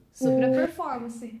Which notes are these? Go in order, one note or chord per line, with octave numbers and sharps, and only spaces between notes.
C4